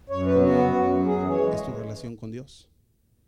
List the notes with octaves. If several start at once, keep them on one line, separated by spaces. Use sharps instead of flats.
F#2 C#5
F#3 B4
B3 F#4
F#2
F#2
F#3
F#2 G#4
E3
C#5
G#3